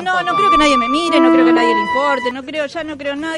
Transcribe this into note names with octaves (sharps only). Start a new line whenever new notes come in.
D6
E4
B5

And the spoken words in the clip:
No, tampoco? no creo que nadie me mire, no creo No. que a nadie le importe, no creo, ya no creo nada.